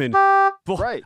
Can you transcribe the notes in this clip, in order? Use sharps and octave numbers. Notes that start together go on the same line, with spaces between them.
G4